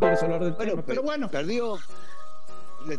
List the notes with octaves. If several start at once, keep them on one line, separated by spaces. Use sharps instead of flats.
A4 C5 E5 G5